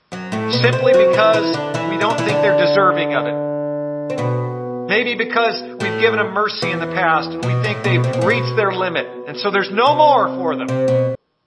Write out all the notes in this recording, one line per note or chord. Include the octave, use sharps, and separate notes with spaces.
F#2 F#3
A2 A3
B2 B3
B3
C3 C4
F#3 F#4
E3 E4
E3 E4
D3 D4
E3 E4
E4
D4
E3 E4
D3 D4
C4
B2 B3
A2 A3
E2 E3
B2
A2
B2
C3
B2
A2
B2
C3
C3
B2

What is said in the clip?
Simply because we don't think they're deserving of it. Maybe because we've given them mercy in the past and we think they've reached their limit and so there's no more for them.